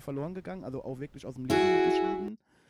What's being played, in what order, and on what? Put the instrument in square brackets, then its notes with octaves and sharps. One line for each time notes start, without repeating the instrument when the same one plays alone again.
[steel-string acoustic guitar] E4 G#4 [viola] F#4